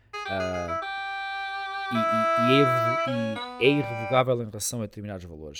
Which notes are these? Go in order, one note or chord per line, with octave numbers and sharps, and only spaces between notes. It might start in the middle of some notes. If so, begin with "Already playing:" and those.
G#4
G4
G#4
G#4
E4
G4
E4
C#4
B3
G3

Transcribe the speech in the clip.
uh, e, e, e, é e, é irrevogável em relação a determinados valores.